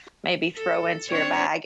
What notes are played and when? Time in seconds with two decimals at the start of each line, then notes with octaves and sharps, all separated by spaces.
0.56 A4
1.08 C4 D4 C#5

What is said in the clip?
maybe throw into your bag.